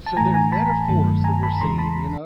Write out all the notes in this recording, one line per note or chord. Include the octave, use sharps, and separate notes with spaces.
A5
A2 E3 A3 G#5 A#5
G#5 A#5
A5 B5
G2 D#3 F#3 A3
G#5 A#5
A5 B5
E2 C#3 E3 G#3 A#5 C6
A5 B5